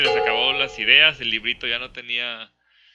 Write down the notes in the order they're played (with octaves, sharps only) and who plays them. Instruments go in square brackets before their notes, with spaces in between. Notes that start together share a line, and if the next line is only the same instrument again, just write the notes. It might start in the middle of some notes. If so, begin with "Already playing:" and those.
[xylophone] A4 A#4 C5 F#5 G#5